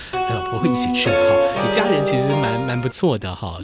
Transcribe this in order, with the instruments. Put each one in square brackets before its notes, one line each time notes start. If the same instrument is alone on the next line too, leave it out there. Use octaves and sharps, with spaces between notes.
[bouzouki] F#4
[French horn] B3
[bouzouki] C#4 A4 C#5 [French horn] F4
[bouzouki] D#3 G4 G#4 [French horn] G3
[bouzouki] F4 A#4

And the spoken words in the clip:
老婆会一起去了哈，给家人其实蛮蛮不错的哈。